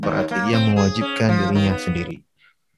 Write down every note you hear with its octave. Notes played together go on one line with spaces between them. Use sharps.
D#2
A#3
C4
G#4
C#4
F3
D#3
B3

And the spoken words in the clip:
berarti dia mewajibkan dirinya sendiri.